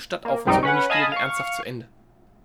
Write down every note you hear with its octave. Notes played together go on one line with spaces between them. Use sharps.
A#3
B1 F#2 G3 C4 D#4 D7
C#4 B4 F#5
D#5 F5 G#5 A5 B5 D#6
F5 C#6